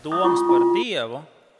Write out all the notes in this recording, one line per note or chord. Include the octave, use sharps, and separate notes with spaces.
D#6
F4 C#6
F4